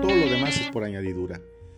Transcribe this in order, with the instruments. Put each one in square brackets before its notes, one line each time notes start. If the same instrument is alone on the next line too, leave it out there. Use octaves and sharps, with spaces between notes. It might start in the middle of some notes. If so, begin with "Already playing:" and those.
Already playing: [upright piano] C#4
[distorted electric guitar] F#4
E4
D4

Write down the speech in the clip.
Todo lo demás es por añadidura